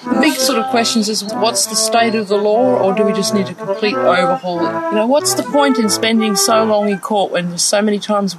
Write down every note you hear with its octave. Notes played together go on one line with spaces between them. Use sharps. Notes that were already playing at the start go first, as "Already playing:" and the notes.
A2 E3 B3
C4
D#4
C4
B2
A3
B2 B3
G3
A3
B2
G3
G3
B2
B3
A3
B2
A3
G3
A3
B3
B2 C4
A2 E3 E4
B2 F#4
G4
E5
B4
A4
A2 E3
G4
A2 E3
E5
G5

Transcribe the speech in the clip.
The big sort of questions is what's the state of the law or do we just need a complete overhaul? You know, what's the point in spending so long in court when so many times